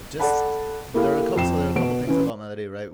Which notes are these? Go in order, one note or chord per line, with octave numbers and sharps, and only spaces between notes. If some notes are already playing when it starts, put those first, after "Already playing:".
A4 D5 F#5 A5 B5
A#3 E4 G4 A4 F5
F2 G5 C7 E7
B2 D7
E3 C#4 B4